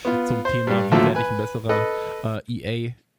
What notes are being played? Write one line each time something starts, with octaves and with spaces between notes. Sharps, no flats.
B3 F4
C5
G2 G3
D#2 D3 F3 F#3 A3 E5
B4 G#5
A4 B4 D#5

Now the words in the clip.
zum Thema, wie werde ich ein besserer äh, EA